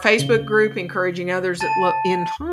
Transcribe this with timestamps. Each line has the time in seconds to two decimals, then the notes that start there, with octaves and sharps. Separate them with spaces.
0.19 C#3 G7
1.60 A5 A6 D#7